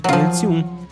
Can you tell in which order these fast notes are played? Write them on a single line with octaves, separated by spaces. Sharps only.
F#3 F4 F3